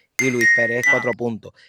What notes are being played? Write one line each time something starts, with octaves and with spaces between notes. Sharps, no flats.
C7
A#6
B6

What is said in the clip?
y Luis Pérez es Ah. cuatro puntos.